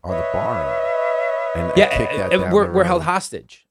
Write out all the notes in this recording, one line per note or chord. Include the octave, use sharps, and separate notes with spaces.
B4 C#5 D#5 E5